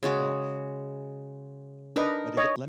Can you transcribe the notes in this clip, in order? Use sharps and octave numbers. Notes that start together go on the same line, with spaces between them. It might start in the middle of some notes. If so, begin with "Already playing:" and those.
C#3 G#3 F#4
D4 D#4 A#4 B4 D#5 A#5
C#5 D#5